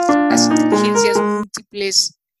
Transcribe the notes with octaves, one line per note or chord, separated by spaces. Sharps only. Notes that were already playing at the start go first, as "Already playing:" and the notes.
Already playing: F4
D4
A#2
D#4
G#3
A#4
G#3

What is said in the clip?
las inteligencias múltiples